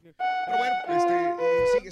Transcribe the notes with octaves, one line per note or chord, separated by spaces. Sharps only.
F#5
F#5
F4
B4